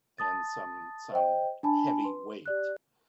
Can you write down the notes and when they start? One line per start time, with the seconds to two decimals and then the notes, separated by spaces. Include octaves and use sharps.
0.18 A5 D#6 A6
1.12 C5 D#5 G5
1.63 D4 G#5 A5 B5
2.04 B4 C6
2.46 G4 D5 F#6